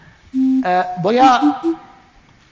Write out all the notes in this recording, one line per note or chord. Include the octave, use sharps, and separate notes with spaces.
C4
D4
D4
E4